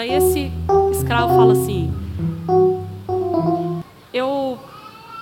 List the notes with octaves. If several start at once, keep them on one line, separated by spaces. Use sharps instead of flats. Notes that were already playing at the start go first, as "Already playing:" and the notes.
E2 F#4
E2
E2 G4
C3
F4
C3 F#4
E2
G2
E3
G2 F#4
G2
G2 F#4
F4
E4
E3
F4